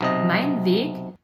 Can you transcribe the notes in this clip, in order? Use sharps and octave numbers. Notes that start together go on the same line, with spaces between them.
B1 C3 D#5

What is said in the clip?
mein Weg